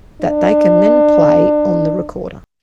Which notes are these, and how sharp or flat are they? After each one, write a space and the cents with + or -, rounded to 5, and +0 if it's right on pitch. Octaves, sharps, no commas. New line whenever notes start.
D4 +30